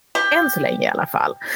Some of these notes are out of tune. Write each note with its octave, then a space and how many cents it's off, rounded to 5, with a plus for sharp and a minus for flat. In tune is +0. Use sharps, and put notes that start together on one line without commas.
G4 +15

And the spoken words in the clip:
än så länge i alla fall,